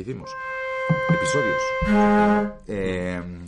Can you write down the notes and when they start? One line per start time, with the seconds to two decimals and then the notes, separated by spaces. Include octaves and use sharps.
0.23 C5
1.86 G#3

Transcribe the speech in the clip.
hicimos, episodios, se puede llamar, eh,